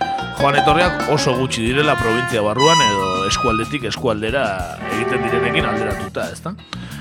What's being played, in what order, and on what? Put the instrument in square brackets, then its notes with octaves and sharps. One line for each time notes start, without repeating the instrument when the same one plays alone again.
[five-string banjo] G5
A#4
C#4
G5
D4
A4
C#4
C5
[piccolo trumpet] F4
B5
D#6
[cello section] A3 F#4 G4 D5